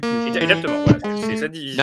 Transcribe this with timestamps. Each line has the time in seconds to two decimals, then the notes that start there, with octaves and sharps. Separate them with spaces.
0.03 A#3
0.41 E3
0.67 D4
1.04 G#3
1.22 A3